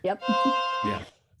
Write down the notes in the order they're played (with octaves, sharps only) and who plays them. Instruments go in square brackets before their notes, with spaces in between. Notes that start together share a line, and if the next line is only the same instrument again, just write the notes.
[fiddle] C5 F5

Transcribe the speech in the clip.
Yep. Yeah.